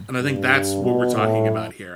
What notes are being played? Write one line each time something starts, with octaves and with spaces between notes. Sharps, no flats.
G2
B2
A2